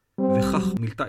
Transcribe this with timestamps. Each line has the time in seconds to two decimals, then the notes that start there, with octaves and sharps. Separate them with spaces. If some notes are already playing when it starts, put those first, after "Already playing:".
0.18 G3 C4
0.54 F#3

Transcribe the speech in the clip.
וכך מילתה